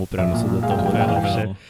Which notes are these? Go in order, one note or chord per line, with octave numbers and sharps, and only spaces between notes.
A#1 E5
A#2
A#2
G#3 F5
G5
A#1 F5
G5
A#2 F5
G5
E3 F5
G5
F5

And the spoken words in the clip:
u prenosu da to bude lepše.